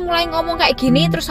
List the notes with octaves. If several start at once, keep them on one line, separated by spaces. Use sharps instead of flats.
G4 B4 F#5
G4
E3